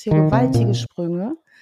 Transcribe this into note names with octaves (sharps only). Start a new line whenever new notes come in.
D#3
C3
A#2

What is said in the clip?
hier gewaltige Sprünge